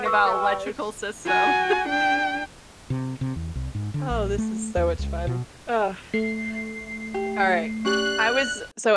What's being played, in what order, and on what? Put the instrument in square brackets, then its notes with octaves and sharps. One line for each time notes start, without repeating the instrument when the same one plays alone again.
[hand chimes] B4 C#6 E6
[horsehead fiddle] F#4 G#5
D4 G5
[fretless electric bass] C3
C3
E2
C2
G#2
D3
A#1
A3
D#2
C#2
B2
[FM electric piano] A3 C7
[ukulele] G4
[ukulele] C#4 G4 D5 [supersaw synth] F#6